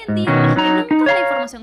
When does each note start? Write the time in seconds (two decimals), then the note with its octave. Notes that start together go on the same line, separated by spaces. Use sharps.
0.08 G#2
0.27 B2 D#3 C#4 F#4
0.56 F#3 D#4 A#5
0.91 D#4
1.06 C#5 F5 A#5